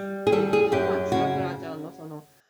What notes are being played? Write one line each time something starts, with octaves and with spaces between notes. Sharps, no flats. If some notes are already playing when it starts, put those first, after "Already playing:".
Already playing: G3
G#4
G3 A4
G#4
F#2 G4
C#3 F#4